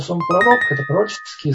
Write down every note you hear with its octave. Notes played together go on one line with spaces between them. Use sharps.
C6
D#6
A#6
A6
A#6